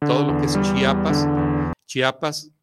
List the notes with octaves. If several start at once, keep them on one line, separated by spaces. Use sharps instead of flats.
D3
E2
G3
E2
D3
E2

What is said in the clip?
todo lo que es Chiapas. Chiapas